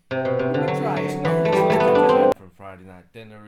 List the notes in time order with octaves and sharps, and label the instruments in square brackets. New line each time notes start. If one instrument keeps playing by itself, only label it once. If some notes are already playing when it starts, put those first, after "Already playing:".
[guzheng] C3
B2
C3
D3
F#3
F#3
E3
A3
G3
A3
B3
D4
C4